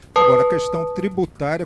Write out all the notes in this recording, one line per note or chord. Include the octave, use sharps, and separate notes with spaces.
B4 A5 D#6